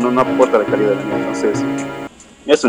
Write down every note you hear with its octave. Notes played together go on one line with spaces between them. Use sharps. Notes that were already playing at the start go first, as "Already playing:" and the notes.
Already playing: C#3
G3 C#4 E4 A#4
C#3
G3 C#4 E4 A#4
C#3